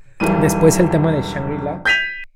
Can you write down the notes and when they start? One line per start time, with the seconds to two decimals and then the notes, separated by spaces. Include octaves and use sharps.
0.20 E1 B1 E3 G3 D#7
1.85 G6 G#6 B6 D#7 F7